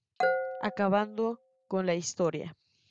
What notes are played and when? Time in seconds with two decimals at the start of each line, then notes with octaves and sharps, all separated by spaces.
0.20 C5 F#5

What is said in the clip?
acabando con la historia.